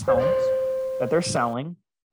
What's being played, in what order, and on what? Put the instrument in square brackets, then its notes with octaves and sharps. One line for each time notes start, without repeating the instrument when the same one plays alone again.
[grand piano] C5